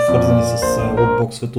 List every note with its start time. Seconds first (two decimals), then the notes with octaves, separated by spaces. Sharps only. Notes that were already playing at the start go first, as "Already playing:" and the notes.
Already playing: D5
0.08 F2
0.26 A#2
0.44 A#3
0.62 A#1 C5
0.79 A#1
0.97 A#4